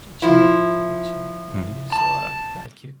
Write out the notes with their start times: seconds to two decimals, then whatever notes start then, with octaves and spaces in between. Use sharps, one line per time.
0.22 F3 E4
1.92 A5